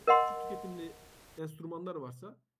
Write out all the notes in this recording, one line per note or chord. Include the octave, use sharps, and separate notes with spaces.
A#4 D#5 F#5 C6